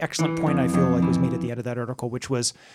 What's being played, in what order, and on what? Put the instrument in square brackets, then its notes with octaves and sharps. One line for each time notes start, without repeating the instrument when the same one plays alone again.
[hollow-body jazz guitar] E3
F2
F2
E3